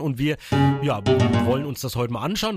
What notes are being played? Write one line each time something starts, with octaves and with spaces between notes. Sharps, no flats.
C#3
C3
B2
A#2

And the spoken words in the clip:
Und wir ja, wollen uns das heute mal anschauen.